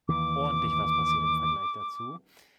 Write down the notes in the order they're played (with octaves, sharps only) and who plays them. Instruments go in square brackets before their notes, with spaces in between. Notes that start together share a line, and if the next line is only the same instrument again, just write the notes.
[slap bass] D#2 E3 [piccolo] D6